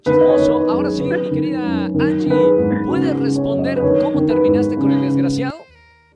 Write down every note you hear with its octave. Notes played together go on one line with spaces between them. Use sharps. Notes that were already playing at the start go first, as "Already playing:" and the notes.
D#3 B4
D#5
C#5
D#3
B4
F#2
G#4
D#3 B4
D#3
F#2
D#3
D#3 B4
G#4
G#2
C#3 F#4
F#4
G#4
C#3
C#5
F#2
D#5
B4
D#3 C#5
D#3
B4
G#2
C#3
C#3